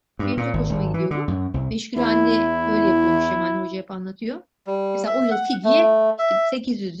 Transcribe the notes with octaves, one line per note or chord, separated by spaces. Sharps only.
G2
A#2
G#1
G#1
E3
D3
F#2
C2
E2 E4
G3
E5
F#5
A3
E5